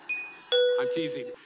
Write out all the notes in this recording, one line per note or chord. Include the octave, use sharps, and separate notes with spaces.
D#7
B4